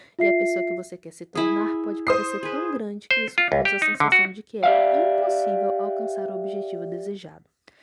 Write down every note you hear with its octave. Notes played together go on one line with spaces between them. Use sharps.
F4 E5 C7
E4 G#4
C5 D#6 C7
G#4 B4
C5
F4
C#2
G4
D#4
D3
F#4
G4 D5 E5 F5